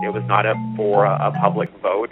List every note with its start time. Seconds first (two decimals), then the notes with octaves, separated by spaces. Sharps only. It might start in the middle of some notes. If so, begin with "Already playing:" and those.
Already playing: F#3 G#5
0.13 B2
0.54 A3
0.93 D3 G5
1.34 F3 F#5